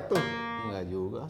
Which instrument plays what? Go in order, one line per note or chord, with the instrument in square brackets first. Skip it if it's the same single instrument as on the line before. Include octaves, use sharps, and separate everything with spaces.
[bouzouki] A#3